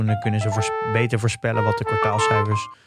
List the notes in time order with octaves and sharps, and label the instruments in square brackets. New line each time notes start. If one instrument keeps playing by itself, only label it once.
[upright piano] F5
G5
E5
A5
[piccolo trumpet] A4 [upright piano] G5
[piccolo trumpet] A#4
[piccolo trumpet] A4 [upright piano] A5
[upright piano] D6
A#5
[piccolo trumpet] A4 [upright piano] C6
[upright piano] C6
C6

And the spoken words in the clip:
En dan kunnen ze voors- beter voorspellen wat de kwartaalcijfers